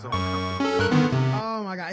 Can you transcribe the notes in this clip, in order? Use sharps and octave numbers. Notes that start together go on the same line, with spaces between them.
F#2 C#6
C#4 A4
G2 A#4 F#6
D3 D#3 B3
C3